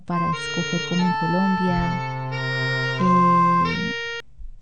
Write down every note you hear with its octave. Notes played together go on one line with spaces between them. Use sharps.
C5
D3 A#4
A4
C3
A#4
C5
A#4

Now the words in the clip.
para escoger como en Colombia. Eh,